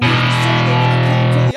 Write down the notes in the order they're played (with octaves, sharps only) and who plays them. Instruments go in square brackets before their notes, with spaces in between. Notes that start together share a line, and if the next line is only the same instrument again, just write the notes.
[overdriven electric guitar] B2 E3